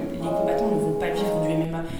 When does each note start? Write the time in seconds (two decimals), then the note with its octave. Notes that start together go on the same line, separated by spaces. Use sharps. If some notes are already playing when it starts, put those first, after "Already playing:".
Already playing: F#2 B3
0.20 C#3 E3 G#3 C#4
1.12 D#3 A#3 C#4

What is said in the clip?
les, combattants ne vont pas vivre du MMA.